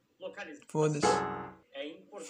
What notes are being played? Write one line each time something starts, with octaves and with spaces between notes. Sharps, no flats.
C2 F#2 G#4 A4